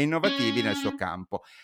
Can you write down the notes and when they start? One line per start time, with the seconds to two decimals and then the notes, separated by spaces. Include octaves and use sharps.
0.25 C#4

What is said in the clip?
innovativi nel suo campo.